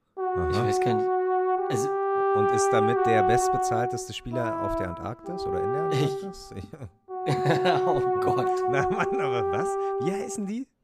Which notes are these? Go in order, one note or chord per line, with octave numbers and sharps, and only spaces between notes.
F#4
G4
F#4
F#4
E4
G4
F#4
G4